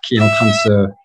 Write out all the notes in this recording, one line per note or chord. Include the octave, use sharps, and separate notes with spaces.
E5